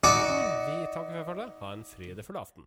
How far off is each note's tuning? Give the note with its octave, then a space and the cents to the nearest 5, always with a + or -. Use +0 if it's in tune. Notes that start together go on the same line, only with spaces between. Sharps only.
D#4 +20 F#4 +0 D5 +0